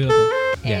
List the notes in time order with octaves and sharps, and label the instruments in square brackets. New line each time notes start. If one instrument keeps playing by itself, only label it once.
[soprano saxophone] A4
C5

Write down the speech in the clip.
veo dos. Ya,